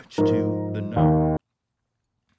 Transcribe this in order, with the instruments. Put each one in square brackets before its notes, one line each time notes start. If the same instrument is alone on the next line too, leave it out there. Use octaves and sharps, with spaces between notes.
[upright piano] G#2 F3 A#4
D#2 D#3